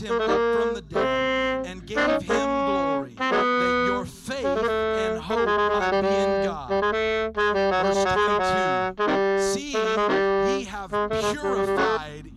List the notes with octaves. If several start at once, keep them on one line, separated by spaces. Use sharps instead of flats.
A#3
A3
D#3 G3 A#3
G3 A3 C4
C4 D4
C#4 D#4
G#3 A#3 C#4
C4
F#3 G#3 B3
C#4
A3
A#3
A3
A3
A#3
G#3
G#3
G#3
F#3
G3
G3
G3
G#3
A3
G#3
G3
F#3
G3
G3
F#3
G#3
G#3
F#3
G#3
C3 D#3 G3
A3
A3
G#3
C3 D#3 G3
G#3
A3
G#3
G3
G3
G3
C#3 F#3 A3